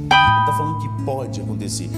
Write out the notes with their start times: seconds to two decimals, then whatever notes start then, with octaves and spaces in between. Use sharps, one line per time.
0.11 G5 B5 D#6